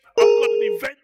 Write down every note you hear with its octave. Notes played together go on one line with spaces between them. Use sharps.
G#4 A#4